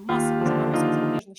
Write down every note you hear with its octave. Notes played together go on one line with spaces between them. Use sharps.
D#2 F4 G4
D3 F3
D#2 D#4 F4